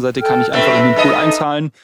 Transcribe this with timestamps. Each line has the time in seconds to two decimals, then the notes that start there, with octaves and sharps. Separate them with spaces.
0.20 A4 G5 F6
0.53 F#2 A3 C4 B4 E5
0.96 G2 A4 D#5
1.20 D#4